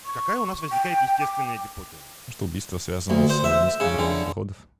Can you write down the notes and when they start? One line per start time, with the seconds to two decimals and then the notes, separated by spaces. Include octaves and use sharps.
0.05 C#6
0.72 G5
1.21 D6
3.10 D2
3.29 C5
3.44 E5
3.80 C#3
3.98 D3